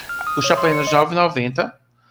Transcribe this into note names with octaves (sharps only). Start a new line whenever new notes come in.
F6
D#6
C#5
C6
C#7
D#5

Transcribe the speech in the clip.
Custa apenas R$ 9,90